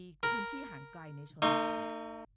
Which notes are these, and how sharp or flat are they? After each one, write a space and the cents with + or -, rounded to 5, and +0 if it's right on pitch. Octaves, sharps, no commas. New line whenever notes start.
A#4 +0 B5 +0
A3 +45 D#4 -15 C6 +35